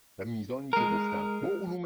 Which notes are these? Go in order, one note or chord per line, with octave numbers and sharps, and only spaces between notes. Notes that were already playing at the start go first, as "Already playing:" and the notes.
G#3 A#4